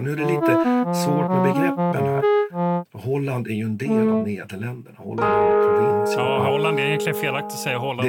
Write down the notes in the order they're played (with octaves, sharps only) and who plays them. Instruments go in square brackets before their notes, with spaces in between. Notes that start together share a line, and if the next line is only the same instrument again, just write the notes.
[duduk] D3
E4
B3
F3
F#3
C#4
F3
C#3
G#4
F3
[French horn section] A3
[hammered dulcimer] G#3 A#4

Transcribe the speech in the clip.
Nu är det lite svårt med begreppen här. Holland är ju en del av Nederländerna. Holland är en provins. Ja, Holland är egentligen felaktigt att säga Holland.